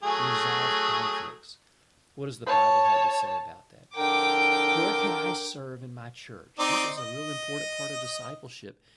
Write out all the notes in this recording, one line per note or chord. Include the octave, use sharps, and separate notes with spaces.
F#3 A3 G#4
C#5 A5
D3 A#4 G5 D6
C4 D#4 D5
D#5